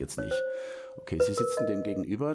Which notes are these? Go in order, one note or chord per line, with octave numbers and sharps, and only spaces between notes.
C#5
C5
B4
A#4
D#5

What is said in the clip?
jetzt nicht. Okay, Sie sitzen dem gegenüber,